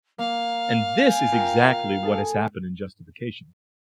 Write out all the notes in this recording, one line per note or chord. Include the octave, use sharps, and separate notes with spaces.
A#3 F5
G#5 G6 A6
F4 A#4 G5
G#4 A4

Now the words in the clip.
And this is exactly what has happened in justification.